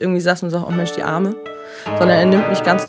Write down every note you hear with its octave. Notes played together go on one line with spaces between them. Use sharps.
D4 A4 F#5
E5
G#2 G#3 A3
A#2 G#3 D4
B2 D3 D#3 G4 D#5 G5
G4 B4 C#5 D#5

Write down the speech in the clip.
irgendwie saß und sagt, oh Mensch, die Arme. Sondern er nimmt mich ganz